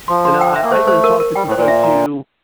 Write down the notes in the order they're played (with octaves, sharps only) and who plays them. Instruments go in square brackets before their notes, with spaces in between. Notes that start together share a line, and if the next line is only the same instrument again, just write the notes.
[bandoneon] F3 [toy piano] C6
[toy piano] C6
G5
E5
[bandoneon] A#3
[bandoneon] A3 [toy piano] C5
[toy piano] C5
A#4
A#4
[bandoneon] G3 [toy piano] G5
[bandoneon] A2
[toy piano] C5
[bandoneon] A#2
[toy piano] E5
A#5